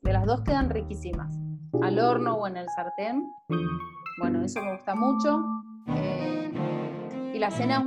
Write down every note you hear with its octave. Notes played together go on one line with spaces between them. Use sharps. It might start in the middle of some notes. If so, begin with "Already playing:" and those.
G#1
A2
D3
D#2
D#3
B2 D4 E4 F4 G4 G#4
G#5
E2 D3 F3 C#6 D#6 G6
C#6
E6 C7
G2 B2 D3
C#5 G5 C6 D6 D#6
A3 D6
D2 B2 D#3 B3 D4
D#4
D3 D#3 F3 A3 C4
C4
A#2 E3 A3 E4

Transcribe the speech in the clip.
De las dos quedan riquísimas. Al horno o en el sartén. Bueno, eso me gusta mucho. Eh, y la cena es